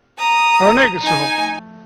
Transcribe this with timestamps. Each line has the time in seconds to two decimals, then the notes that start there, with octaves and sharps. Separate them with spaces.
0.18 A#5 D#6
1.02 D#4 G#5